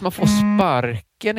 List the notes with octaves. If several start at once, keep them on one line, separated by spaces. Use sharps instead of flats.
G#3